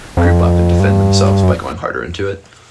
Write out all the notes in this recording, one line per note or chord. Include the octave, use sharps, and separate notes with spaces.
F2
G2
F#2